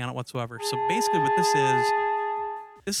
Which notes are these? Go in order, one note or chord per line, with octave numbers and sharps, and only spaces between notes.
G#4 A5